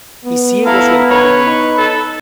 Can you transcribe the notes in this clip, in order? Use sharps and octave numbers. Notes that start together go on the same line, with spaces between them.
B3
E4 A4 F5 A#5
B4 C#5
D#4
A4